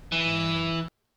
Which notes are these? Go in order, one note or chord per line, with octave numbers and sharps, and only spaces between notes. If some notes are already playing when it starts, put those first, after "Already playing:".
E3